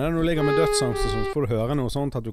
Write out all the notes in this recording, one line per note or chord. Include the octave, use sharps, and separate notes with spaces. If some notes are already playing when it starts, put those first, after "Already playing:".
G#4
G4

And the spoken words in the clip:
Når du ligger med dødsangst og sånn, så får du høre noe sånt at du